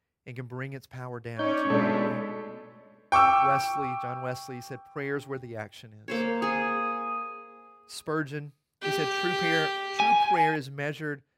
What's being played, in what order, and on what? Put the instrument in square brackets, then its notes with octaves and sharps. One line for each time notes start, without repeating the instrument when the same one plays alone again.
[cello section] C#4 D5 [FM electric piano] D#4 G6 [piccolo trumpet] C#5
[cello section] B2 G#3 A3 [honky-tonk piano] D4 A4
[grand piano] G5 C#6 D6 E6
[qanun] A#3 C5 C#5
[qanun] G#4 G#5 [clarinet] D#6
[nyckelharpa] G4
[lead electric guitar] G#5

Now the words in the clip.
and can bring its power down to earth. Wesley, John Wesley, said, Prayer's where the action is. Spurgeon, he said, True prayer, true prayer is measured